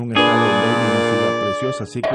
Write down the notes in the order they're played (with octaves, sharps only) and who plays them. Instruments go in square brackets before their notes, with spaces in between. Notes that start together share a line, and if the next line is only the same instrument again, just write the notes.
[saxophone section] A#2 [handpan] D4 B4 [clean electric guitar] G#4 [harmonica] D5